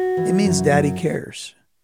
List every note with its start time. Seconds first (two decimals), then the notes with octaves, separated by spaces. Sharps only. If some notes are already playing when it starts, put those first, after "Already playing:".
Already playing: F#4
0.17 E3
0.44 F#2
0.71 F#2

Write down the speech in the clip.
it means daddy cares